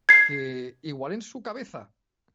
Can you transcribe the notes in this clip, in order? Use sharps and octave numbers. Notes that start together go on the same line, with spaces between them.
G#6 C7